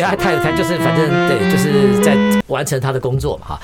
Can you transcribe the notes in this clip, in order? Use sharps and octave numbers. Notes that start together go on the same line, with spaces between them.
F4
E4
E3 E4
F3 F4
F#3 G4
G3 G#4
G#3 B4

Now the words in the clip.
对，他他他就是反正对，就是在完成他的工作嘛哈。